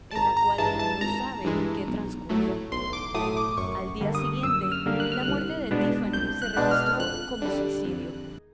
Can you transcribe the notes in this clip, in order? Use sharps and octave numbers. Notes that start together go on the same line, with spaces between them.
A5
G#1 A#5
A#5
G2 E3 G#3 A5
A5
G#1 A#5
G2 E3 G#3
B1
A2 F#3 A3
B1 C6
D6
A2 F#3 A3 D#6
D6
F#2 C#6
D3 G3 A#3
D#6
F#2 E6
F6
D3 G3 A#3
F#6
F6
F#6
C2
B2 G#3 B3 D4
C2 G6
F#6
B2 G#3 B3 D4
F6
F2 F#6
D3 G3
F2